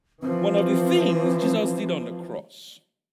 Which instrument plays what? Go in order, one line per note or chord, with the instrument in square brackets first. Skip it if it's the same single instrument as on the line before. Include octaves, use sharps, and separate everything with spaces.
[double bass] E3 F3 [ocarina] C4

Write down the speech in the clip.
One of the things Jesus did on the cross